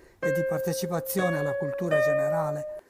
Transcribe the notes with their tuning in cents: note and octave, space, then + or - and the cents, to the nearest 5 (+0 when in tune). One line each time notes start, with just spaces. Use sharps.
C5 +20
C#5 +15
D#5 -35